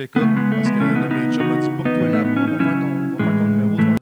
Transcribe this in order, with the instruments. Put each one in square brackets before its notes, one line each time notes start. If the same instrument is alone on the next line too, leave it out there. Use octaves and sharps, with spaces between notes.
[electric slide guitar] B3
C#3 E3 A3
G#3 B3
A3
G#3 B3
C#3 E3 A3 C#4
B3 D#4
B3 D#4
C#3 E3 D#4 F#4
B3 D#4
A2 E3
A3
B3
C#4
D#4
C#3 F#3 C#4 E4
A2 E3 G#3
A2 E3 A3